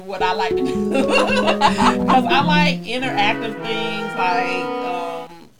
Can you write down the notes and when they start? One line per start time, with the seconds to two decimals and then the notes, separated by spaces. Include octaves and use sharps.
0.20 A4
0.51 F#4
0.75 G#3
1.03 C#5
1.29 G#3
1.43 D#5
1.68 G3
1.82 B3
2.01 F#3
3.01 C#3 E4 B4
3.59 E3 A#4 G5
4.15 B3 C#4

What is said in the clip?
what I like to do because I like interactive things. Like, um,